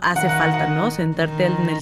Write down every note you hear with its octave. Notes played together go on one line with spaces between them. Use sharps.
D#3 F#5
F#5
F#5
F#5
D#3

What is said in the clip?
hace falta, ¿no? Sentarte en el